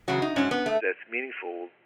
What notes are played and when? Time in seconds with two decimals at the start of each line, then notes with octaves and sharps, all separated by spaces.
0.08 E2 C#3 F#3 F#4
0.22 D#4
0.36 G#2 F#3 C#4
0.51 B3
0.66 A3